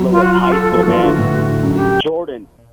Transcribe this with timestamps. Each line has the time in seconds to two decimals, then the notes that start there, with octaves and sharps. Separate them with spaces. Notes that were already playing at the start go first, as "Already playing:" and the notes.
Already playing: F#3
0.12 F4
0.22 F#4
0.32 F4
0.42 F4
0.52 A4
0.62 A4
0.72 F3 A4
0.83 F#4
0.88 E3 F4
1.03 D3 F#4
1.18 A2
1.63 F#2
1.74 F#4
1.78 G4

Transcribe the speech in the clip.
Louis High School. Man, Jordan,